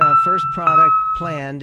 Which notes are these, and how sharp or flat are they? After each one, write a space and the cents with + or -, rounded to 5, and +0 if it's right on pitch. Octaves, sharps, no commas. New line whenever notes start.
E6 +15
E6 -45